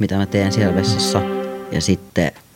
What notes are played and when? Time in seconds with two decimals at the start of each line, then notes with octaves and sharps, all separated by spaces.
0.22 G3 C4 G4